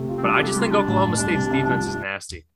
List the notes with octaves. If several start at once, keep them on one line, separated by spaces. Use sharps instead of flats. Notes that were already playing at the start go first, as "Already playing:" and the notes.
Already playing: C3 A3
F4
C4
G3 D4
G4
C3 A4
G4
G3 F4
G3 D4
A1
G2
C2 D4
C3
C2
F3 D4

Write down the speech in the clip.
But I just think Oklahoma State's defense is nasty.